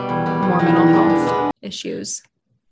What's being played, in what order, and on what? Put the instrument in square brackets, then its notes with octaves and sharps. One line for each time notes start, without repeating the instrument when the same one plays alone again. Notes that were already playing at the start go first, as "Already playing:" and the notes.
Already playing: [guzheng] B2 G3
E2
B2 G3
E2
[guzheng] B2 G3 [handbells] E4
[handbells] D#4
[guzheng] B2 [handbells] E4
[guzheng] G#3 B3 D4
B2
G#3 B3 D4